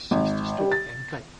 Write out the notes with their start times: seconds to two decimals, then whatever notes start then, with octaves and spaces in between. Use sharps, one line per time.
0.11 G#1
0.58 G3
0.72 A6